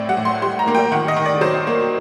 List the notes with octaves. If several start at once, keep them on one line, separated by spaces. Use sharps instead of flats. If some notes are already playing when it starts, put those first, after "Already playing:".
Already playing: A2 C4 D5
F#5
A2
C6
G3 C6
A#5
A#3
G5
D#3 F#5
D#5
D#3
D5
F#3 C5
A#3